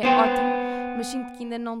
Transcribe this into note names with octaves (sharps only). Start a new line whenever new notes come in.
B3 C5 G5